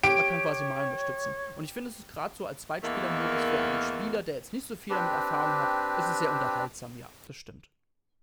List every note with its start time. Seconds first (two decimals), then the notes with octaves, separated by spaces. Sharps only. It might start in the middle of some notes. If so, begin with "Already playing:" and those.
0.03 G4 C#5 D7
2.84 E2 D#3 A3 A#3
4.90 C4 D4 G4 B4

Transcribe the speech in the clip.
Man kann quasi mal unterstützen. Und ich finde, es ist gerade so als Zweitspielermodus für einen Spieler, der jetzt nicht so viel damit Erfahrung hat, ist es sehr unterhaltsam, ja, das stimmt.